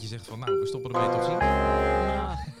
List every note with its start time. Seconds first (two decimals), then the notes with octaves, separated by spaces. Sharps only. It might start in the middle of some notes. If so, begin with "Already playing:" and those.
0.47 G4
0.94 B2 F3 C6 D#6
1.41 C#2 F#2 G#3 C4 G#5